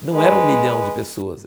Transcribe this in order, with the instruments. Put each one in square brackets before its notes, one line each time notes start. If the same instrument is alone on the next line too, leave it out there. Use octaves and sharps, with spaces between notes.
[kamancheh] G#3 B4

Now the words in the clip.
Não era um milhão de pessoas.